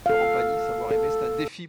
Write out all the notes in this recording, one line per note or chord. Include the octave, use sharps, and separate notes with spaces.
A4 F5
A4